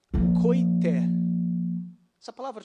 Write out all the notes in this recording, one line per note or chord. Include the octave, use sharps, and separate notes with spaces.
F3 A#3